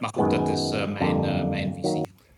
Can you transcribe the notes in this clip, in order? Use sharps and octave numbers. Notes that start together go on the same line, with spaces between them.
F#2 D#3 G#3 B3
F2 D3 G3 A#3
D#3 F#3 A#3